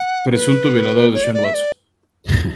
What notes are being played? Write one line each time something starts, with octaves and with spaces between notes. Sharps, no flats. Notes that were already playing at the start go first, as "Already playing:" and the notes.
Already playing: F#5
B4
C#5
D5
D5
E5
D5